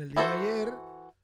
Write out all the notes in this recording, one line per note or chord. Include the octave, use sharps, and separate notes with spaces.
E3 E4 F#4 A4 C5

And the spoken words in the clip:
el día de ayer,